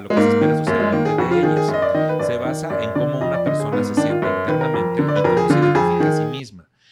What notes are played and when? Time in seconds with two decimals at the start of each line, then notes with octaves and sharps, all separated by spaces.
0.10 G#3
0.17 G#2 A#3
0.41 D#3
0.67 F#2 A#3
0.79 G#3
0.92 D#3 A#3
1.05 G#4
1.18 F2 F#4
1.31 F4
1.43 D#3 G#4
1.56 G#4
1.68 F#2
1.74 D#5
1.82 D5
1.94 D#3 D#5
2.09 B4
2.19 F#2 D5
2.45 D#3
2.70 F#2 D5
2.95 D3 D5
3.21 F2 D#5
3.34 D5
3.46 D3 D#5
3.60 G#4
3.72 G#2 B3
3.84 B3
3.97 D#3 D4
4.10 F4
4.22 F#2 B4
4.48 D#3 B4
4.61 A#4
4.74 F2
4.99 D3
5.08 D5
5.16 B4
5.24 F2 A#4
5.37 G#4
5.50 D3 F4
5.62 F4
5.75 F2 G#4
6.00 D#3